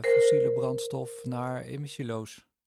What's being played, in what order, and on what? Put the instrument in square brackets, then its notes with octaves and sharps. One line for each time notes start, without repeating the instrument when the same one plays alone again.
[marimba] A#4 C5